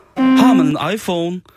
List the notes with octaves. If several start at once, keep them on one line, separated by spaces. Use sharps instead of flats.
C4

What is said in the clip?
Har man en iPhone,